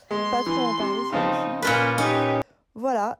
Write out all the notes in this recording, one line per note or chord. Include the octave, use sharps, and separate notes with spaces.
G#3 C6
E3
C3
C#3 F3 C4 D#4
A#2 A#3 C#4 F4 B4
C#4 D#4 G4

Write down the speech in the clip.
pas trop en parler si possible. Voilà,